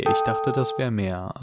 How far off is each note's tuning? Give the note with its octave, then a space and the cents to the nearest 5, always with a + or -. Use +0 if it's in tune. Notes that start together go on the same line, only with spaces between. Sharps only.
A4 +0 G5 +0 D#6 +0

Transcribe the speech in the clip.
Ich dachte, das wäre mehr.